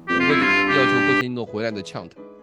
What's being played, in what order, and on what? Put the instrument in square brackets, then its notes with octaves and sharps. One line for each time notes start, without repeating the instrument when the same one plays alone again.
[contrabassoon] F2 [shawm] G4
[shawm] F4
E4
[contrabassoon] G2 [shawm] F4
[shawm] G4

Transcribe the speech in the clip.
波 要求波切蒂诺回来的 chant。